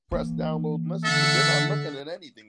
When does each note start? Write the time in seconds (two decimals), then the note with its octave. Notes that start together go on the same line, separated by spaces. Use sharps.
0.12 E3 A#3
1.05 D3 A4 E5 F#5